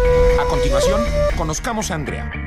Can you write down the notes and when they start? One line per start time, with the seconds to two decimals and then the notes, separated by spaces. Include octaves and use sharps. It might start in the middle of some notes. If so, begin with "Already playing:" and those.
Already playing: B4
0.70 C#5
0.79 D5
0.83 B4
0.87 C#5
0.96 D5
1.11 D5